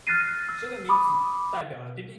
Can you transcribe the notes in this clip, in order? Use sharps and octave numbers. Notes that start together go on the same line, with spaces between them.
F6 F#6 A6 A#6 C7 D#7
E6
B5 D6 D#6